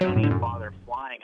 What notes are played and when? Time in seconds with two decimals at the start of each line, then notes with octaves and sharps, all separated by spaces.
0.01 F#3
0.08 G2
0.16 A2
0.23 D3
0.31 F#2